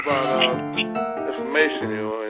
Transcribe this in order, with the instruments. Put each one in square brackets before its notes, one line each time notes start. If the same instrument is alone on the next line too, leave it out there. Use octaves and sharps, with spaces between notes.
[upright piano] D3 [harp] D#5 F5
[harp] E5 F#5
[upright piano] F3 A3
[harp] F5 G5
[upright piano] D3
F3 A3
[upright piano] A#3 [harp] E5 F#5
[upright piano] D#4 G4
A#3
D#4 G4
A2